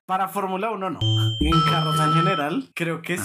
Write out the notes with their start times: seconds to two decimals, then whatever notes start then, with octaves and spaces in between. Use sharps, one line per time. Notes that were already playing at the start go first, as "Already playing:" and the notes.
1.01 A2 G7
1.40 C2
1.52 D#3 E6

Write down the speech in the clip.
Para Fórmula 1 no. En carros Ok. en general, creo que Ajá.